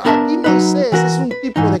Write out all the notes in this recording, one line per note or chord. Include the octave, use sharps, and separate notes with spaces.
B3 D4 A#4 E5 A5
F#3 D#4 B4
E3 F#4 A#4
B4
G#2 E3 D#4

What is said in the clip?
aquí Moisés es un tipo de